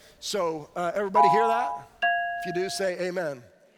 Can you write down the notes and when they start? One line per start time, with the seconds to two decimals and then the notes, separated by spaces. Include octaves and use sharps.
1.15 F5 G#5 B5
2.02 F5 G#6 F7